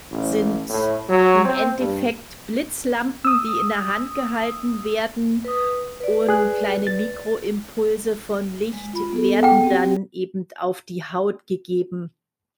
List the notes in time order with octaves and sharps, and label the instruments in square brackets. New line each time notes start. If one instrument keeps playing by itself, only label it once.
[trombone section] A1
A2
F#3
C4
G2
[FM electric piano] D#6 E6
[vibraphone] B4 D#6
B4 D5
[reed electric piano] G#4 F#6
A6
[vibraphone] G#3
F4 B5
B3 G#4 A4
[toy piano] F#5 G5
[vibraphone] C4 G4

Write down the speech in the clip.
sind im Endeffekt Blitzlampen, die in der Hand gehalten werden und kleine Mikroimpulse von Licht werden dann eben auf die Haut gegeben.